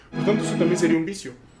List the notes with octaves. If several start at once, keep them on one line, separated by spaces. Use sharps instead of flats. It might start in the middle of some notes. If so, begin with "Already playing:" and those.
D#3 G#3 B3 E4 G#5
G#5